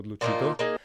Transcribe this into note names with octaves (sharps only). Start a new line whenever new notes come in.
A#2 F3 A#3 D#4
A#3 D#4 G#4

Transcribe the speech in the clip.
odločitev.